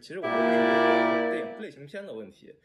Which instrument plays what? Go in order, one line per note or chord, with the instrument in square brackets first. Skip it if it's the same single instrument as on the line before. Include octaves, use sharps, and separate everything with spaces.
[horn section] A#2 A#3 E4 G4 D5